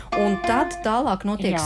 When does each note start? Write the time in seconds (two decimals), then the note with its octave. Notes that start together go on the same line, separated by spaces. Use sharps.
0.12 F4 D6
0.44 F4